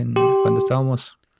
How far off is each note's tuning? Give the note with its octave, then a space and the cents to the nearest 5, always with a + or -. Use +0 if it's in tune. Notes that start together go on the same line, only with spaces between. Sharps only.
G4 -10 C6 +0